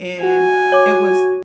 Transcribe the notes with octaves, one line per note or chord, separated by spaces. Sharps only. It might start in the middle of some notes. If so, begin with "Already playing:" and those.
F#4 G#5
C#5 D6